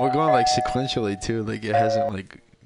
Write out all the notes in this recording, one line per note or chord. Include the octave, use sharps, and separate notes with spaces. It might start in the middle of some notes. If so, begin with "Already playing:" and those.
Already playing: D#5 F#5
D#5 F#5
C#5 F5